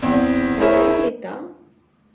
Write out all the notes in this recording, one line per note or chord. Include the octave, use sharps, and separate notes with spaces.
E2 C4
E4 G#4 A#4 C5 C#5 E5